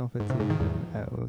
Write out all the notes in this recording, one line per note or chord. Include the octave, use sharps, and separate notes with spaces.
G#2
C3
G#2
D#3
E2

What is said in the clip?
en fait, et, mm.